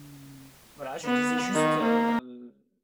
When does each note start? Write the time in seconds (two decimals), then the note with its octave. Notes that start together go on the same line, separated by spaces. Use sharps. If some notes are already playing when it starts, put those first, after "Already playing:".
1.06 B3
1.55 D#3
1.83 A#3